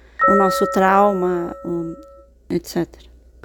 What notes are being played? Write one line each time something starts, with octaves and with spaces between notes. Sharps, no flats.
C#5 E6 A#6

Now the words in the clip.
o nosso trauma, etc.